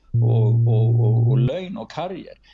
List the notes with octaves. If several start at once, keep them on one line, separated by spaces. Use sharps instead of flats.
A#2
C3